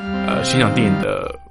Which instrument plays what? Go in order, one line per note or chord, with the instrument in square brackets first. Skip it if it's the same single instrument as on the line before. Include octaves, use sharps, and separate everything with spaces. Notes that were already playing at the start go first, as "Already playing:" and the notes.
Already playing: [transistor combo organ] G3 F5
C4
C3
G5
D#3 F5
G3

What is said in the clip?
呃，欣赏电影的